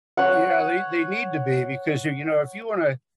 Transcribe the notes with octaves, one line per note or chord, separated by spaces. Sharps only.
C#5 F#5